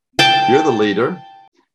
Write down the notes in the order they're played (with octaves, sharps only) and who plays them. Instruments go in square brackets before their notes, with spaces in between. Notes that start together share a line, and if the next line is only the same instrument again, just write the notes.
[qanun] G5 A5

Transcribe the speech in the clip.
you're the leader,